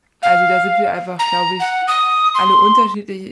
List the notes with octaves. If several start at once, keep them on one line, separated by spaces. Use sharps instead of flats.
F5
A#5
F#5
D#6
C6